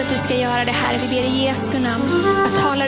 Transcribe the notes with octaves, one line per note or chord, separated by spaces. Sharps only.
C#4
F4
G4
G4
G4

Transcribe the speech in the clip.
att du ska göra det här. Vi ber i Jesu namn. Jag talar